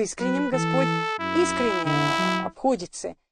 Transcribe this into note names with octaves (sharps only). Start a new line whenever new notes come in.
F#3 B4
E3 A4
F#2 E4
D3 E4
F#3